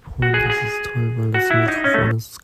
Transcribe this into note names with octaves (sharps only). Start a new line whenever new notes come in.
F#4
G#4
G#4
F#4
E4
D#4
C#4
A3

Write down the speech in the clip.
Pro und das ist toll, weil das Mikrofon ist